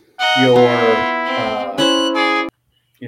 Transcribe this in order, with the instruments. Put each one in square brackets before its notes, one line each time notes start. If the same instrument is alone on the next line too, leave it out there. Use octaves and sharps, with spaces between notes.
[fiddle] D#5 A#5 [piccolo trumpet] F#5
[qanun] B3 [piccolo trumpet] E4 [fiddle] F4
[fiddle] C4
[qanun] C#4 E4 C5 [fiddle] F#6
[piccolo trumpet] G#4 [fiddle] D5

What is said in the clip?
your, uh, you